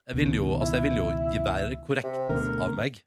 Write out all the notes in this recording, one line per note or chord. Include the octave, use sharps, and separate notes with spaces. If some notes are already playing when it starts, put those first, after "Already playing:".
C#2 B2 D#3
E4
C3
D2 B2 D3 A#4